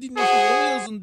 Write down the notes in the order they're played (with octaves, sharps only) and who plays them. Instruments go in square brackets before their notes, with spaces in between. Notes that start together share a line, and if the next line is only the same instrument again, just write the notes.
[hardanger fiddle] F#4 C5 [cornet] G#4